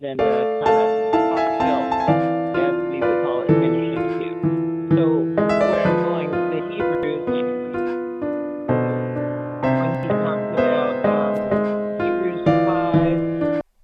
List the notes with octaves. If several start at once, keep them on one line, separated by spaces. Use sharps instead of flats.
A3 D5 F5
A3 F5 A5
E4 F5 A5
E5 G#5
C4 F5 A5
A5
G#5
E3 D5 F5
F4
F4 B4 D5
E3 A4
F4
E3
E3
G#3
E5
D5
C5
F3 B4
F4
F4 B4
B3
F4
D4
B2 A4 C5
D4
C3 C5 E5
G#3
B3 C5 E5
G#3
G#3
F4
E3 D5 F5
E3
D4